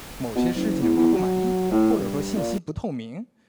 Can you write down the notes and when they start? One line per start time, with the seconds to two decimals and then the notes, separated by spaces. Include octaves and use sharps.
0.35 B2
0.54 F#1
0.81 E2
0.96 E2
1.14 F#3
1.71 A2
1.95 G2
2.36 A#2